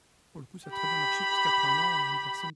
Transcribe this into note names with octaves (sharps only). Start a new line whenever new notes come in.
G4 B5